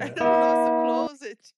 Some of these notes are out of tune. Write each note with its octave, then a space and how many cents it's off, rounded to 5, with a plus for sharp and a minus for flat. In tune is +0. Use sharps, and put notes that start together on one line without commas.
B3 -45 E4 -35